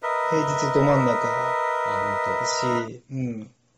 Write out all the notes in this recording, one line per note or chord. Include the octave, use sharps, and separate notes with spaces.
A#4 B4 D#5 E5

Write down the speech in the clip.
平日ど真ん中あ、ほんとや。し、うん、